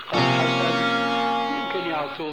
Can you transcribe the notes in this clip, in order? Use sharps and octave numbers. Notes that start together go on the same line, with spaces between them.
C3 F3 A#3 C#4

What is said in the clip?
قرض حسن يمكن يعطوه